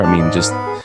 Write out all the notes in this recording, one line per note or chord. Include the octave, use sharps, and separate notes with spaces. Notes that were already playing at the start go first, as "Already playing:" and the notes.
G#3 D4 G4 A5
G#2 D5 D#5
A#4
B3 B5
G#4